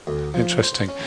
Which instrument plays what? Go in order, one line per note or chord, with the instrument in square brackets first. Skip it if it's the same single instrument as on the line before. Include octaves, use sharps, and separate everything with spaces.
[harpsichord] D2
F3
C5
C#4